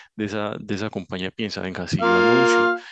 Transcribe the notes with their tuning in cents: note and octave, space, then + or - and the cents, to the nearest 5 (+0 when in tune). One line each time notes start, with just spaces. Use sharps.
A#3 +0 F4 +20 F5 +0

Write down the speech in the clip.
de esa, de esa compañía piensa, venga, si yo anuncio